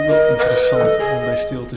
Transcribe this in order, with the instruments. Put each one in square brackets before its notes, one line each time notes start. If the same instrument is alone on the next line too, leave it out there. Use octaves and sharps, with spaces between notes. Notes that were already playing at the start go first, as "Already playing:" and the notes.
Already playing: [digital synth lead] D#5
[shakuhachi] A#4
A#4
B4
A4
G#4